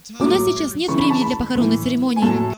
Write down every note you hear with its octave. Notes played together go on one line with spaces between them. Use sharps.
A2 F#3 D6
C#3 E3 C#6
B5
A5
B5
A2 E3
G#5
A2 F#3 A5